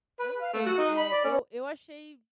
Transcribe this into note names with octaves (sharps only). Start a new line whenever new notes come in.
B4
F5
A3
F#4
D#4
B5
D5
C#4